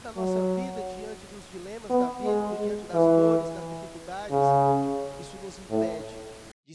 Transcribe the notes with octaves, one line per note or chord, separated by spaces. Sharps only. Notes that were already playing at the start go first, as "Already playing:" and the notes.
F#3
B3
G#3
E3
C#3
A2